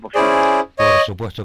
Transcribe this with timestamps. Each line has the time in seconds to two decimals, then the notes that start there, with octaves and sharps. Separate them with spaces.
0.15 C#4 E4 G#4 C5 D5
0.79 C#5 D#5